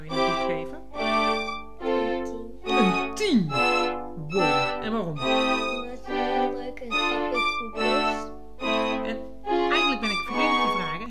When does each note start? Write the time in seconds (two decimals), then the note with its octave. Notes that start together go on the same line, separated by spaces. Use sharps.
0.11 C4 E4 G4 D6
0.96 A3 D4 G4 D6
1.81 C4 F4 A4
2.66 A3 C#4 F#4 D#6
3.51 B3 D4 F4 G#4 E6
4.36 B3 D4 G4 E6
5.21 A3 C4 E4 G4 D#6
6.06 B3 D4 G4
6.92 D4 F4 A4 D#6
7.34 D6
7.76 A3 D4 F#4 A4 E6
8.62 A3 C4 E4 D#6
9.46 C#4 F4 G#4
9.74 D#6
10.03 D6
10.31 B3 D#4 G#4 C#6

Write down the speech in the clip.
je in het boek geven? Een tien. Een 10. Wow. En waarom? Omdat het een heel leuk en grappig boek is. Kijk. En eigenlijk ben ik vergeten te vragen: